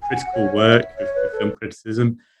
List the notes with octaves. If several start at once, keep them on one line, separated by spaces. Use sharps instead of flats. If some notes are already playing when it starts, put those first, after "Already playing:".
G#5
F#5
C#5
E5
C#5
B4
A4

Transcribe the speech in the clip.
critical work of, of film criticism